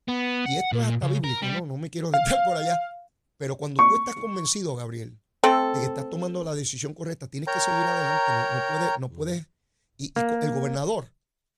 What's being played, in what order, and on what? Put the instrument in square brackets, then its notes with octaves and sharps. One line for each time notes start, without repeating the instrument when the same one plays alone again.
[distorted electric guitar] B3
F#5
A#2
C#3
A#4
G3
[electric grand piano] F5
[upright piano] C#6
[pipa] A3 C4 A4
[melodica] A#4 C#5 G5 A#5
[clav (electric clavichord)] A#3